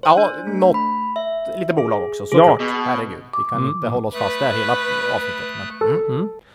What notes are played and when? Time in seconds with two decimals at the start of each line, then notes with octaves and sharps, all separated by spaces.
0.03 C5
0.17 D4
0.47 A3
0.74 B5
1.16 E5
1.78 G#4
2.32 G#4
2.60 B2
3.33 D6
4.14 A3 B4 D#6 F#6
5.81 A4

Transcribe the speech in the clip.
Ja, något lite bolag också såklart. Herregud, vi kan Mm, inte mm. hålla oss fast där hela avsnittet. Men mm.